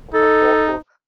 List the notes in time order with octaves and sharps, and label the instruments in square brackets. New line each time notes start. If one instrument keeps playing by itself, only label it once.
[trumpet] D#4 [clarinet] A4